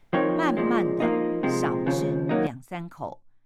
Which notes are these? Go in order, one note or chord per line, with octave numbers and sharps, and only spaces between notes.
F3 C4 D#4 A#4 C#5
A#2 F3 G#3
F3 A#3 D#4
C3 F3 G#3
D#2 C#3 F3
F#3 A#3 D#4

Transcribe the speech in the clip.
慢慢的少吃两三口，